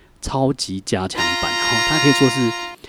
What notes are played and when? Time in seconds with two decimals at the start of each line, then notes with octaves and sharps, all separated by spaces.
1.15 F4 A#5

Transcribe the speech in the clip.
超级加强版，哈，它可以说是